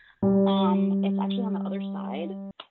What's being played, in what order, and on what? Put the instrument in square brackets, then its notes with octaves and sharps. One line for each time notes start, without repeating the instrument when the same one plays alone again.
[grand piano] G3